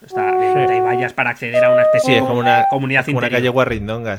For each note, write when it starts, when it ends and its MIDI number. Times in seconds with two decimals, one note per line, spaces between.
0.13 1.06 66
1.55 2.02 75
2.03 2.30 60
2.44 2.75 79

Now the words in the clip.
Está bien, hay vallas para acceder a una especie de comunidad como una calle Guarrindonga,